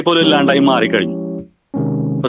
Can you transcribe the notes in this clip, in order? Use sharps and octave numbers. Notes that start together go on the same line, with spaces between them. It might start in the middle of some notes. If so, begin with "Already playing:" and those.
F3 G#3 C#4 E4 G4 C#5
C3 D#3 G#3 C4 C#4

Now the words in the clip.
പോലും ഇല്ലാണ്ടായി മാറിക്കഴിഞ്ഞു. ഇപ്പൊ